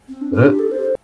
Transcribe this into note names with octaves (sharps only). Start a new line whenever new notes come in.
C4
D4
D4
G4
A4
C5